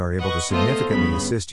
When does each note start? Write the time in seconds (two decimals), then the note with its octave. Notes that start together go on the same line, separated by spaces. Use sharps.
0.21 B4 D#5 F#5 C#6
0.51 A3 B3 F4 A4 C5 D#5
0.88 G1 C#3 B3 B5